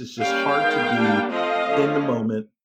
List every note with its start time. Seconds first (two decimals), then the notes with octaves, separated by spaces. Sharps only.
0.19 G3 A#3 C#4 F5 G5
0.56 D#3 G#3 B3
0.93 G3 A#3 D4
1.31 F3 A3 C4 D#5 F5
1.68 D3 F3 A3 C#4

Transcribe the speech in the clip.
It's just hard to be in the moment,